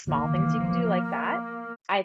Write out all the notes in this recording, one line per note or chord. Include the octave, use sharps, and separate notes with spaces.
D#3 A#3
E3
F3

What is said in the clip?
small things you can do like that. I